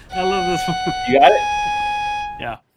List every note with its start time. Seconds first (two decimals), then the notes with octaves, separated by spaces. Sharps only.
0.13 F#5
1.22 G#5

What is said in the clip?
I love this one. you got it? Yeah.